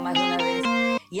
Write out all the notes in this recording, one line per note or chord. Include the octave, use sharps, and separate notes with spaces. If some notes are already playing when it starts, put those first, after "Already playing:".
Already playing: C4
G#4
A#4
A#3 C5